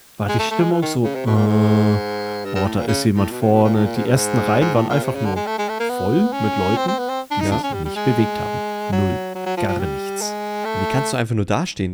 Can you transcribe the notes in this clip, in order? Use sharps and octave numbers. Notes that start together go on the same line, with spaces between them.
G#3
A3
A3
G#3
E3
D#3
C#3
C3
B2
A#2
G#2
G2
G2
A2
A#2
C#3
A2
B2
C3
B2
A#2
A2
A#2
G#2
G2
G#2
G#2
A2
A#2
C3
C#3
D3
G#3
A3
G#3
A3
A#3
B3
C#4
C4
C4
B3
C4
D4
D#4
D4
C#4
G3
G3
G#3
F#3
F#3
F#3
F3
F3
G3
G#3
A3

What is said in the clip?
war die Stimmung so, äh, oh, da ist jemand vorne. Die ersten Reihen waren einfach nur voll mit Leuten, die Ja. sich nicht bewegt haben. Null. Gar nichts. Wie kannst du einfach nur dastehen?